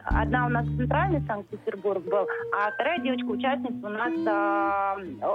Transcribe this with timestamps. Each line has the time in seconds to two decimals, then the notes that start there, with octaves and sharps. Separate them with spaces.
0.11 D2 D3
2.07 A#4
2.61 G6
2.97 B3
4.05 E4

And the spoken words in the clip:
одна у нас центральный Санкт-Петербург был, а вторая девочка-участница у нас а,